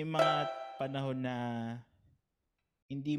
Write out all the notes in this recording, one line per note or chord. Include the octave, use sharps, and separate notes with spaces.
E5 G5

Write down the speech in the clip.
mga panahon na hindi